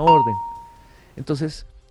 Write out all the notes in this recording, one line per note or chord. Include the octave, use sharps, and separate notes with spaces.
A#5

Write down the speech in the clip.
orden. Entonces,